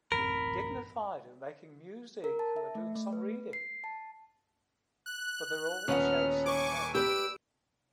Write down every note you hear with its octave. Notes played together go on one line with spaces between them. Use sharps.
A1 F#2 C4 A#4 B5
A#4
A5
E5
A3
A3
B4
C7
A5
F#6
D#1 B3 C#4 F#5 F6
G#5 C#6 D6
G4 B4 D5 E6 D7